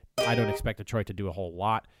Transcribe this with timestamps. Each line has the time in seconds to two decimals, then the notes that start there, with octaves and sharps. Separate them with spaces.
0.18 D#5
0.20 G4
0.23 A#4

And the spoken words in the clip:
I don't expect Detroit to do a whole lot.